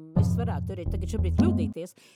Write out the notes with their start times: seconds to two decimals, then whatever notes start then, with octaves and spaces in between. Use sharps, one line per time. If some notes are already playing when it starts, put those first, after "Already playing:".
0.16 F2 G#2 B2 F3
0.86 E1
1.18 E2
1.38 F#2 G#3 A#3 B3